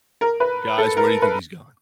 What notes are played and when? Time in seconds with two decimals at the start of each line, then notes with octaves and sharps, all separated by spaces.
0.21 A#4
0.40 B4
0.78 A4
0.97 A#4
1.22 B4